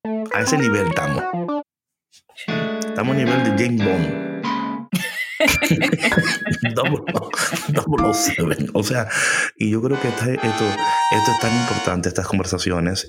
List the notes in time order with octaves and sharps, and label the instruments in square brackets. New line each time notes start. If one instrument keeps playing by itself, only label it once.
[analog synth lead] A3
B4
C4
A#4
C#5
F#4
F3
D4
[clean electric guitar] G#3 A3 D4 F#4
G2 A3
F2 C#4 C5 F5 G#5
C#3 E3 G3 A#3 D4
C#3 G#3 A#3 B5 C6
[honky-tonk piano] D7
G#6
[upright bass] E4 [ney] F5 [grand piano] D6
[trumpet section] G#3 D4 B4 C5 F#5
A3 D4 G#4 A4 G5
G5 A#5
F4 A#4 C#5 F#5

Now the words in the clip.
a ese nivel estamos. Sí. Estamos a nivel de James Bond. double, O sea, y yo creo que este, esto, esto es tan importante, estas conversaciones.